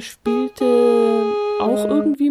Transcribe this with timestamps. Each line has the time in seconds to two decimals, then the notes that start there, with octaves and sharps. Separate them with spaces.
0.26 G#4
0.61 G#4
1.67 G#3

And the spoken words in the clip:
spielte auch irgendwie